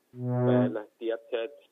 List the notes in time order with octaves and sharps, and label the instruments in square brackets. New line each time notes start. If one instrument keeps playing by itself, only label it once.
[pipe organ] B2